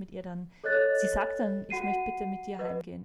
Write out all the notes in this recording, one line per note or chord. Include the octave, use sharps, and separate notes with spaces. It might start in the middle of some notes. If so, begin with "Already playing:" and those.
A4 C#5 D#5 F#6 A6
F#4 F#5 C7 D#7
B4 D#5